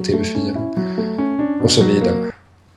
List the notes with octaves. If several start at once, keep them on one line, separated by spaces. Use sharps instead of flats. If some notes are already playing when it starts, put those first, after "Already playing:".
Already playing: F#3
A3
C#4
E4
F#3
A3
C#4
D4
B2
F#3
A#3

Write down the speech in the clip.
TV4 och så vidare.